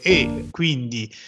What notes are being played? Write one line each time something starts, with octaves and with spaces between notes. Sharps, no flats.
G1 F2 D3 A#3 D4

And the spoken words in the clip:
E quindi